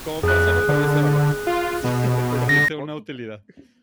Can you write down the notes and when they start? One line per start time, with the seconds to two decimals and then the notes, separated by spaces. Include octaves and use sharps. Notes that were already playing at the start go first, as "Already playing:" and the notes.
0.23 F2 G#4 F#6
0.69 D3
1.47 F4
1.84 B2
2.49 D3 A#6